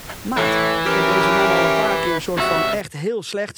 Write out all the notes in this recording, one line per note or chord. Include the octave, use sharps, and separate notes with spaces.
A2 E3
C#4 G4 A#4
C#2 C3 F#4 E5